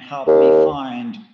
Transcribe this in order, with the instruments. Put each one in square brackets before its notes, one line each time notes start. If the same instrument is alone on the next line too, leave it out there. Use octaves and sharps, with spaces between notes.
[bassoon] D#2